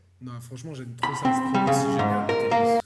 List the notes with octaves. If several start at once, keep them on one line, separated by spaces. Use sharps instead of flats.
B5
C4
G3
C#3
G#2
A#4
A#3